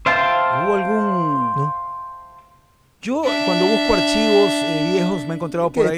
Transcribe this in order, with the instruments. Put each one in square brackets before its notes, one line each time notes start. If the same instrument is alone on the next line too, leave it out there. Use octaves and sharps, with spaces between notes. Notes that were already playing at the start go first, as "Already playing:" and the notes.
[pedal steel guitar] C5 E5 F5 G5 A5
[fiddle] D4 E5